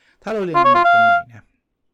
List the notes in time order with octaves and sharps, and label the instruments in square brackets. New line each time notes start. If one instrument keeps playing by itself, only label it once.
[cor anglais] F4
C#5
F4
F5